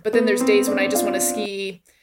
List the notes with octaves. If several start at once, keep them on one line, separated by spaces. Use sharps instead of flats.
B3
C4
D4
F4